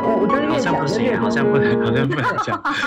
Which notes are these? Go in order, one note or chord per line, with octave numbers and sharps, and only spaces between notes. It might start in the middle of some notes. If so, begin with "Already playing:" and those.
Already playing: A#2 G#3 C#4 B5
C#4
C#6
C#4
C#4 A#5
A#2
A#2
G#3
A#2
A#2